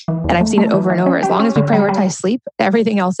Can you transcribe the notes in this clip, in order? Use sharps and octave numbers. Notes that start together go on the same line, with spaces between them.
E3
E2
A3
A3
E3
E3
C#4
G4
C#4
D3
G3
G3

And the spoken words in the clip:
and I've seen it over and over, as long as we prioritize sleep, everything else